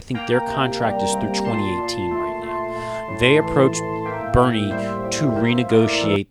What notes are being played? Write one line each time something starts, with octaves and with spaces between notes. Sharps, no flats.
A#3 G5 A#5
C3
G3
C3
A#2 A5 C6
A#2
A3
A3
A3
A2
E3
A2
A#3 E5 G5
A2 E5 G5
G3 C5 E5
A2
A#3 C5 E5
A2 A#4 D5
D5
E3 A4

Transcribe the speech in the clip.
think their contract is through 2018 right now. They approached Bernie to renegotiate